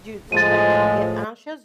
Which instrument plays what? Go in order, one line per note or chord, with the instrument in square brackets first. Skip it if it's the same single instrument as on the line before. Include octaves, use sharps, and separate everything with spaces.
[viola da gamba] A2 [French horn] F3 [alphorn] G#3 [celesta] A6 D#7